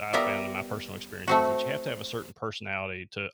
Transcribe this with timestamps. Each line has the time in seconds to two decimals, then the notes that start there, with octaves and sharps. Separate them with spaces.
0.13 G3 B3 F4 A#4 E5
1.28 A3 C4 F#4